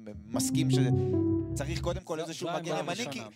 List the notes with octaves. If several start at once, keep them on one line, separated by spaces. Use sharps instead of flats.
E2
C4
C3
F#4
G2
E4
C2
C2
D2